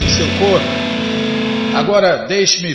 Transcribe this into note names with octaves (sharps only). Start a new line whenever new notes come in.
F#2 D3 A3 B3